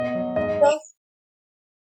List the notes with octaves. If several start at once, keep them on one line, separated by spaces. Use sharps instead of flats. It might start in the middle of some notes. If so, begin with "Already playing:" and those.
Already playing: B2 D#5
F#3
G#2 D#5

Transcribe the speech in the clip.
טוב.